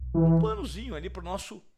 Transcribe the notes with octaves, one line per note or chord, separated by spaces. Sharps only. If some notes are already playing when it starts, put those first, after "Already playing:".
Already playing: B1
E3